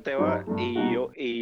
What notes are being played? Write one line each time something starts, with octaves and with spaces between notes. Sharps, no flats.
G2 F#3 C4 D#4 G4
G2 E3 A3
B2 G3 D#4 F#4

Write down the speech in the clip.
te va, y yo, y